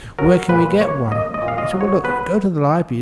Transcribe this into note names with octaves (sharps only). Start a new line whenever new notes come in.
F#3 A#4
A#2 B4
A#3 C#5
A#3 D#5
D#5
A#2
F5
D#5
F#3
C#5
B3 B4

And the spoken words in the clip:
Where can we get one? I said, well, look, go to the library.